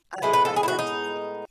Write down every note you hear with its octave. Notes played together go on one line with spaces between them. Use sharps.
A2 G#3 B3 E4
B4
A4
G#4
E4
F#4
D#4